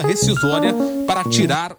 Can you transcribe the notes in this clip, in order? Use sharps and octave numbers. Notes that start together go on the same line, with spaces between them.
G#4
C2
F6
D4
A#3
C#4
C#6
A#2
E3